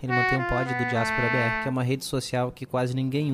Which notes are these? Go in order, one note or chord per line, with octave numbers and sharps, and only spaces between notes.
F#4
F4
B3
A3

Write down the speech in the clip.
Ele mantém um pod do Diaspora BR, que é uma rede social que quase ninguém